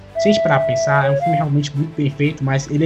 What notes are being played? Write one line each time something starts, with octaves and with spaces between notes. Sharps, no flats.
E5
C#5
F5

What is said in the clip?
se a gente parar pra pensar, é um filme realmente muito bem feito, mas ele